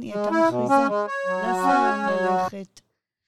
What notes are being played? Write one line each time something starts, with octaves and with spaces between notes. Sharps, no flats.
G#3
E4
B2
C#4
G#3
C#5
F#3
F#4
C#4
C#5
F#3
F#4